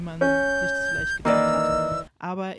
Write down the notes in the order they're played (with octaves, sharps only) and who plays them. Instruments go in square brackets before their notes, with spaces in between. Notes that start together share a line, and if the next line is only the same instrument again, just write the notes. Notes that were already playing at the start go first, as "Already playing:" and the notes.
[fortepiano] C#4 [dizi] G6
[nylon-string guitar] D#3 E3 D5 [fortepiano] A#3 [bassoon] D#4 [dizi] E6